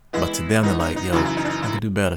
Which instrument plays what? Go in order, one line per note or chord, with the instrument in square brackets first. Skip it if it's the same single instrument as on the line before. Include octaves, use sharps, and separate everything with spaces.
[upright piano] E3 G#3 B3 [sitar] E4
[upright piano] E3 G#3 B3 [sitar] D#4
[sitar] D#4
D#4
[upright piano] F#2 C#3 E3 [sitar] E4
[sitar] E4
D#4
D4
D#4
E4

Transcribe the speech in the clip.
But to them, they're like, yo, I could do better.